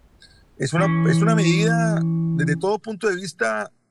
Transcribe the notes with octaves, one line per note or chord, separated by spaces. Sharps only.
E3 C#4